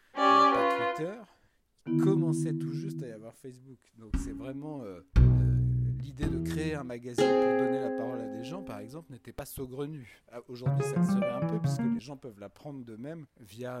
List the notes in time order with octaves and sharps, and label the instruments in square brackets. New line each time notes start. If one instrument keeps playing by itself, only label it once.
[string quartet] C#4 G4 D5
F4 B4
[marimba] D3 D#3 B3 E4
[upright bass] C#4
B1
E2
[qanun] C4 G#4
[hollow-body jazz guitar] C#3
G#4
F3
G3
D5
E3
C#3
A#3